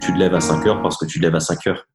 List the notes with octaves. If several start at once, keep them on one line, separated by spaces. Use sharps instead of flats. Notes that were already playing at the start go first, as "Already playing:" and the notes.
Already playing: F#2 D#3 A#3 C#4 F4 A#4
F#2 D#3 A#3 F4 A#4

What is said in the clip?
Tu te lèves à 5 heures parce que tu te lèves à 5 heures.